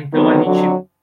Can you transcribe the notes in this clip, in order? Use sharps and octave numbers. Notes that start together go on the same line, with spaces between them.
F2 D#3 F#3 B3
F2 D3 F#3